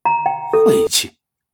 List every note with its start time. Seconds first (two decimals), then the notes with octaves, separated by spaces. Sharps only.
0.05 A#5
0.26 G5
0.53 A4